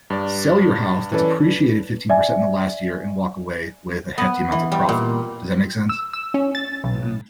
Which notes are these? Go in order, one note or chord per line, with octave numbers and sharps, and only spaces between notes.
G2 D5
E3 C#4 A4 B4 D5
D5 E5 G#5
B3
E3
G3
A#2
E6
E6
C#4
A6
B1